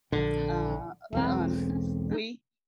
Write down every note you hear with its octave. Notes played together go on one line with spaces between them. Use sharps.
A#1 D3
E1 B1 C4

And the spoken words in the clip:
euh, Wow. ans. Oui.